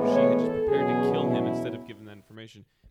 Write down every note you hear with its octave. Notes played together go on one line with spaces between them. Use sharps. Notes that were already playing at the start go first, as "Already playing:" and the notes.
Already playing: A2 E3 G#3 B3
C#5
A4
E2 B2 F#3 C#4 G#4
E4